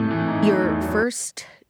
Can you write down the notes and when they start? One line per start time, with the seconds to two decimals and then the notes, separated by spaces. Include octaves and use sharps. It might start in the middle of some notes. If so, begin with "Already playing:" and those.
Already playing: A2 A3
0.11 E3
0.28 D#4
0.45 A3
0.62 E2
0.80 F#3